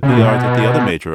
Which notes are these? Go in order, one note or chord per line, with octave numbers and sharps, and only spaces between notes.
C#3
B2
A2
B2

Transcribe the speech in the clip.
PR that the other major